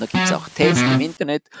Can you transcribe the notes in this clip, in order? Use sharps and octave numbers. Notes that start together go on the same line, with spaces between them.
F#3
F3
B2
C3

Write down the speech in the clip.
Da gibt es auch Tests im Internet,